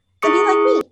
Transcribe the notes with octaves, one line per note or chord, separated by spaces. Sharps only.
E4 G#4 C#6 D#6 C#7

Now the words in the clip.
then be like me.